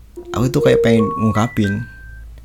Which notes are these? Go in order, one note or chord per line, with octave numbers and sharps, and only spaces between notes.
F4
A#4
C#6
B6
G6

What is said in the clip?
aku tuh kayak pengen ngungkapin